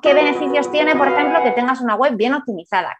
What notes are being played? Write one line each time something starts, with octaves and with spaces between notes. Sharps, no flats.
F#4 D#5
B4
F#4
B4
F#4
B4
F#4 D#5
B4 F5
F#5
B4 G#5
B4 F#5
B4